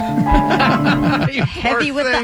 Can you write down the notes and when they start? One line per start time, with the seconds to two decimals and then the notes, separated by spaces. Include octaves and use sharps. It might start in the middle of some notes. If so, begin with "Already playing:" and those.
Already playing: A3 F5 A5
0.08 D3
0.26 D4 G#5 B5
0.44 A3
0.61 D3 C6 E6
0.79 D3
0.96 D3